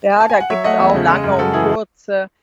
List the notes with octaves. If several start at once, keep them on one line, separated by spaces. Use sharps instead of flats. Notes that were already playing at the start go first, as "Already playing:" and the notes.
A5
G#5
F#5
F#3 C#5 E5
A3 D#5 F#5
E2
C#3
G#3
F#2
F#2 F#4 A4
E3 E4 G#4